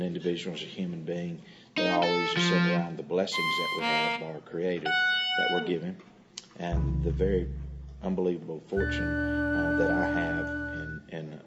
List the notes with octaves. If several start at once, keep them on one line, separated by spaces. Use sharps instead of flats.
D#4
A4
F3
C6
A#3
F#5
C2 C#3 E3
D2 A#2 D4 F#6 A6